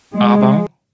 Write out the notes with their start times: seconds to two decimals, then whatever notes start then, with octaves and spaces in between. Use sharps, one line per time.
0.13 G#3